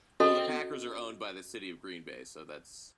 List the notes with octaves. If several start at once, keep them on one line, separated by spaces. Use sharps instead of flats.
C#4 F#4 A4 D#5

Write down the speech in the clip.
Well, the Packers are owned by the city of Green Bay, so that's.